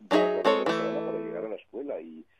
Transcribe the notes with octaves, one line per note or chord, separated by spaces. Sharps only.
F#3 D4 D#4 G#4 E5
G#3 C4 A4 C#5
E3 A3